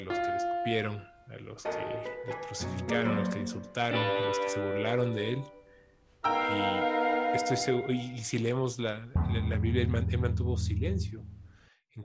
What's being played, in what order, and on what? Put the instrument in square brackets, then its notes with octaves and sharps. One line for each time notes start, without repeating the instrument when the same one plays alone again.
[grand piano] F4
[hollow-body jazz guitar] F#4 A4 A#4 D#5 F#5 G#5
B4
B4 G#5
F#2 B2 E3 F#3
A#3 G#4 D5
F#3 A#3 B3 C5 D5 B5
[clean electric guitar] D4 G4 B4
[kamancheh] B3 D#4 [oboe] A#4 [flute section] F5 [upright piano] G5 A#5 E6
[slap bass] E2 G#2 C#3 B3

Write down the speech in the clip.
los que le escupieron, a los que le crucificaron, a los que le insultaron, a los que se burlaron de él. Y estoy seguro, y, si leemos la, la, Biblia, él, mantuvo silencio en